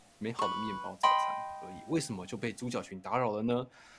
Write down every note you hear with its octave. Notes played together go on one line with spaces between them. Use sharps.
B4 C#6
D#5 G5 B5 C6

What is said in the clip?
美好的面包早餐而已。为什么就被主角群打扰了呢？